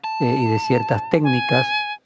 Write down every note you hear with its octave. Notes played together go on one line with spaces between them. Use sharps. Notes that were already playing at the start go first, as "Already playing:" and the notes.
A5
G#5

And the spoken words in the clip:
eh, y de ciertas técnicas,